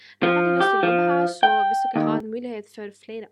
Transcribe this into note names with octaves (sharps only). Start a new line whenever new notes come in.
F3
G4
F3
G5
D#2